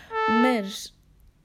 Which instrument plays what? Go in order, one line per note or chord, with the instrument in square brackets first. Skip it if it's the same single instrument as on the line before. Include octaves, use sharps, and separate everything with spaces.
[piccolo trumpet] A4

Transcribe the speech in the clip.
Mas